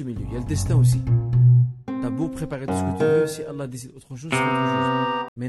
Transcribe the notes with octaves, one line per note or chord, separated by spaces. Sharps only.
G#1
F#1
B2
C4
A#2
B2
C4
F#2
D#3
C3 B3 G4 A#5